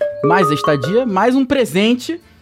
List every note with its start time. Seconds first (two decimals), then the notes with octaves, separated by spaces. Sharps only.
0.01 D5
0.24 G#4
0.42 D#6
0.64 C#6
0.84 C5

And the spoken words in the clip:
mais a estadia, mais um presente.